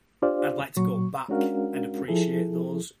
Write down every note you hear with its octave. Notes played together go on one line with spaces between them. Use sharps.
D4 F4 G4 C5 D5 F5
A#2 F#3 C#6
G#3 C#4 D4 F#4 A#4 F5
F3 E4 G#4 A4